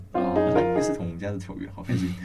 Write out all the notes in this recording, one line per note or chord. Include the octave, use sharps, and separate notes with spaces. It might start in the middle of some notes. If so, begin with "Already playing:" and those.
C4 F4
D#4 G#4
F4 A#4
D#4 G#4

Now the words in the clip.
哦，又是同我们家的球员，好开心。